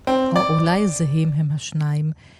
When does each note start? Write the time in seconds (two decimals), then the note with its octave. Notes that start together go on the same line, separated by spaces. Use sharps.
0.07 C4
0.36 D5